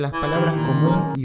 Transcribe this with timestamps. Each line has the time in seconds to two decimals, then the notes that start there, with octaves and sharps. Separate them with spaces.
0.13 E3
0.36 D#3 G4
0.53 A#2 D#3
0.84 C#4 A#4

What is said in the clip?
las palabras común y